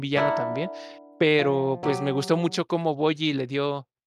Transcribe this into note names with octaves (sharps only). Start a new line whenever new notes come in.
D4 E4 A#4 F#5
F3
F#3 G4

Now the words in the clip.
villano también, pero pues me gustó mucho cómo Boyi le dio